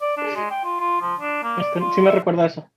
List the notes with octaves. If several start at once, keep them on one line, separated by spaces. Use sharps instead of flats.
D5
D4
G#3
G5
F4
F4
F3
D4
A#3
D5
F4
E5